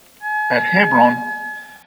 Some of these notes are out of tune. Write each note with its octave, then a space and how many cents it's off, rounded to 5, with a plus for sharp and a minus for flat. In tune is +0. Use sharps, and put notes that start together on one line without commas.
G#5 +40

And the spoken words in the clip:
at Hebron,